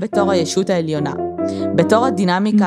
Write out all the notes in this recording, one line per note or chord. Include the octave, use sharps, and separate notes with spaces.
F#2 F4
F2
F2 F#4
F4
G2 E4
E4
D#4
F4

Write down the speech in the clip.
בתור הישות העליונה. בתור הדינמיקה.